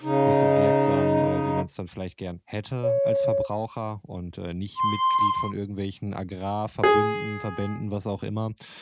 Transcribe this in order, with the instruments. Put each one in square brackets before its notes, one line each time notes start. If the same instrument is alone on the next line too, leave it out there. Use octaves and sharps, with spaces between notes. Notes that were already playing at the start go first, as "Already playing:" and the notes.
[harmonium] C#3 D#4
[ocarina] C#5
[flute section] C6
[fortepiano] G#4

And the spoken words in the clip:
nicht so wirksam, äh, wie man es dann vielleicht gern hätte als Verbraucher und äh, nicht Mitglied von irgendwelchen Agrarverbünden, Verbänden, was auch immer.